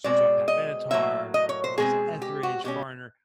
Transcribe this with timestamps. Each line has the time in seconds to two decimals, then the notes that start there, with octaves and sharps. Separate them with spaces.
0.04 B2 G#3 C4 D5
0.48 D#5
0.91 A2 F#3 A#3 E5
1.34 D#5
1.49 C#5
1.64 C5
1.78 B2 G#3 C4 G#4
2.22 G4
2.43 F#4
2.64 B2 G#3 C#4 G4